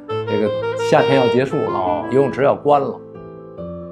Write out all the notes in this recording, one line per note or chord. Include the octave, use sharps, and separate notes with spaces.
A4
A#4
C5
A#4
C5
A#4
A#4
A4
F4
D4
E4